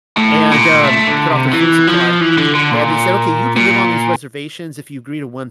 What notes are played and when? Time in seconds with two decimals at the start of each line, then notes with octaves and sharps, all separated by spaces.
0.18 A2
0.51 A#2
0.85 A3
1.07 D3
1.30 C3
1.53 E3
1.87 F3
2.21 E3
2.38 D3
2.55 D3
2.71 A#2
3.57 A#2